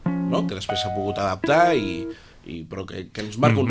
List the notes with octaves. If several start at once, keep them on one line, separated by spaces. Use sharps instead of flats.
F3 C#4
D#5 F#5
E4 A#4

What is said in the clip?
no? que després s'ha pogut adaptar, i, i, però que, que ens marca mm -hmm.